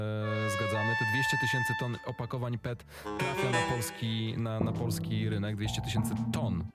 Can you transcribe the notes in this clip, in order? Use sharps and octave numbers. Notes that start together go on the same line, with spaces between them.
C#5
A5
G#2
F#3
G3
E3
A1 G2 E3
A#1
A#2 D#3 A3 A#3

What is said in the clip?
zgadzamy. Te 200 tysięcy ton opakowań PET trafia na polski, na, na polski rynek, 200 tysięcy ton